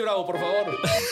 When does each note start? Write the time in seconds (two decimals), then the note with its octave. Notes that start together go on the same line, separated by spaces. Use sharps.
0.13 F5
0.35 G#4
0.67 D5 D#5
0.86 E5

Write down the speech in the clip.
Bravo, por favor.